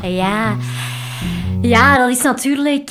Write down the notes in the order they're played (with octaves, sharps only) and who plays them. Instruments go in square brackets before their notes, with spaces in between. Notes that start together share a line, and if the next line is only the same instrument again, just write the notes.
[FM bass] E3
B2
[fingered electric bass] E1 F3
F#2 F#3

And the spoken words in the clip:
Ja... Ja, dat is natuurlijk...